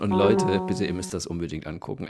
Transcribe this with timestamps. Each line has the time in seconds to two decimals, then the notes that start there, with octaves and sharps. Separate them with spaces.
0.11 F#3
0.23 G3
0.37 F#3